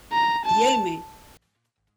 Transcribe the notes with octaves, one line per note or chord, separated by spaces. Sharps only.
A#5
A5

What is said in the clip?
tiene